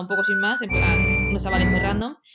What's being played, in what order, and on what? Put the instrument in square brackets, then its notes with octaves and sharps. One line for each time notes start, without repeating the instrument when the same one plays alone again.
[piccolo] F#6
[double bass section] B1 G2 D3 [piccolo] D7
[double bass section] B1 E2 G#2 [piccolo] B6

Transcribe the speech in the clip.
un poco sin más, en plan, unos chavales muy random,